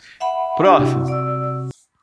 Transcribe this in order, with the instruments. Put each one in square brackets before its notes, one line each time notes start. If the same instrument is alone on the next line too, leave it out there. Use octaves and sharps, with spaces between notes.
[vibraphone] E5 F#5 B5
D4 G4 G5
[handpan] C3 F#4 [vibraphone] E4
[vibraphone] D5 E6